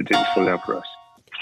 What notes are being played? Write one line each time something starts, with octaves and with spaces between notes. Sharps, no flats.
F5 F#5 A#5 C#6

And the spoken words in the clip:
It didn't slow down for us.